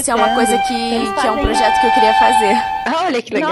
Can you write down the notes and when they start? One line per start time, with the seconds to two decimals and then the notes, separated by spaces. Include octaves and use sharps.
0.17 G5
0.96 G4
1.53 G5 A5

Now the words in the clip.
Isso é uma coisa que, que é um fazem- projeto que eu queria fazer. Olha que legal.